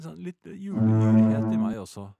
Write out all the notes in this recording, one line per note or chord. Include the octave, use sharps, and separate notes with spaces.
A2